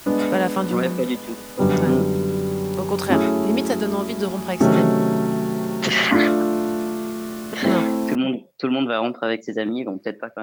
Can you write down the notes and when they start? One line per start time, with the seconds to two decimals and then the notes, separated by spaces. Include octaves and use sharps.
0.06 G#3 B3 D4
1.57 F#2 D3 G3 B3
3.09 F#3 A3 C#4 E4 G#4
4.60 C3 D#3 F#3 A3 C#4
6.11 A3 D4 F4
7.63 A3 C4 E4